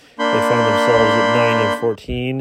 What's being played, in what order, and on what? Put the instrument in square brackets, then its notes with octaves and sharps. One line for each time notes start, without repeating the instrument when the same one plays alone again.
[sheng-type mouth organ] A#3 D4 B5 C6 G6